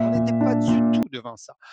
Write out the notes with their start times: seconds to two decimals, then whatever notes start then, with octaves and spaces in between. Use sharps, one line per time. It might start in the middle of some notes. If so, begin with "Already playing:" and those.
Already playing: A#2 E5
0.15 A#2
0.41 D4
0.68 A#2